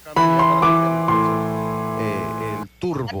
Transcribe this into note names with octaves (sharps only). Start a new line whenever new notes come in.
E3 B5
C6
E3 D6
A2 C6